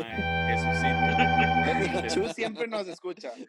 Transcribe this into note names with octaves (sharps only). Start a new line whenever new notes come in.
E2 G5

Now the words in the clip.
mae. Jesucito. Jesús siempre nos escucha.